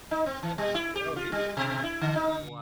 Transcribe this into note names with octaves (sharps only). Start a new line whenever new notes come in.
D#4
C4
E3
G3
E4
G4
F4
G3
B2
E4
D3
D#4